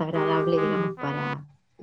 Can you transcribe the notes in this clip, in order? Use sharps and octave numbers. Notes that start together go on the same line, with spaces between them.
G#3 G4
G#3
B3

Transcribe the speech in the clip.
agradable, digamos, para,